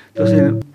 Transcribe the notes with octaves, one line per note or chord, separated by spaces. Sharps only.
A2 F#3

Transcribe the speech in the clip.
Tosin